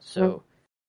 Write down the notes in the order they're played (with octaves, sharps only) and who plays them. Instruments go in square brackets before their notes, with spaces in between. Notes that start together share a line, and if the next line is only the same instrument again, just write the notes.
[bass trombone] F#3